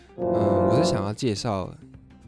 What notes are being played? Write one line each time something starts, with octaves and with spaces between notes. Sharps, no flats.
F#2 A#2 E3 F3